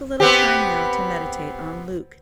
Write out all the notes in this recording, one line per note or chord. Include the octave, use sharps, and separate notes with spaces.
B3 C4 G4